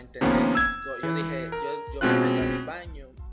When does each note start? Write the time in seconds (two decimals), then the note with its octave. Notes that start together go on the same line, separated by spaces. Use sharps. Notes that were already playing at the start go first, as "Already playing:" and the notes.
0.21 C3 D#3 F3 A#3 B3 C#4
0.55 E6 G#6
1.03 E3
1.52 A#4
2.01 B2 G#3 C4 C#4 F4 F#6